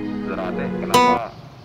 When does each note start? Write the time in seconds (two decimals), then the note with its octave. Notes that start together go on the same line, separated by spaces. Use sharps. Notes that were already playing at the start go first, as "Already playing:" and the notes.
Already playing: G#3 B3 D#4 G#4 D#5
0.29 F#3 A#3 F4 G#4 B4
0.94 B3